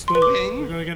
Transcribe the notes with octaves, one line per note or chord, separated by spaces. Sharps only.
C6
B4
D6